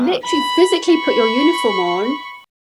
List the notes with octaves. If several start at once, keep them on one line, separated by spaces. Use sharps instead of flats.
B5
B5 C#6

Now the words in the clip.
You literally physically put your uniform on,